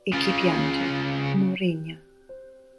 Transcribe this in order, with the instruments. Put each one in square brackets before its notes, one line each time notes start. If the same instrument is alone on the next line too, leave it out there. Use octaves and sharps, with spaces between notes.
[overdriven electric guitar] C#3 F4